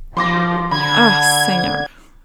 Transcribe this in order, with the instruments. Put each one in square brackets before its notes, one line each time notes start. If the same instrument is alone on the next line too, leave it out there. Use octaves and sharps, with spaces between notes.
[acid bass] F3 [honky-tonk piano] C6 D6 A#6
[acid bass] D3 [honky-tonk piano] B5 [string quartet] G#6